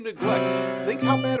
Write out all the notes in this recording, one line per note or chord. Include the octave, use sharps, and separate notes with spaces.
C3 F#3 G3
B2 C4 D5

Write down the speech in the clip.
neglect, think how bad